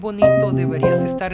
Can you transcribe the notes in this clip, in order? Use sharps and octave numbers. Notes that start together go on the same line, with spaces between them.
C3 D#5
C3
C3
C3
F3 C5
C4